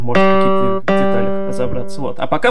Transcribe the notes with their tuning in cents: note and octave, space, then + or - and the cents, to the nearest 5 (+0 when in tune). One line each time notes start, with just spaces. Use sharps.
G3 -30
G3 -5